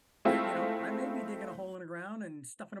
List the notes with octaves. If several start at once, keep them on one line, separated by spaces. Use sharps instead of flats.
G#3 A3 C4 E4 F4